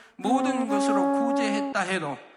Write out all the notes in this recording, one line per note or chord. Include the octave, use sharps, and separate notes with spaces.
C4
C#4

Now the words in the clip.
모든 것으로 구제했다 해도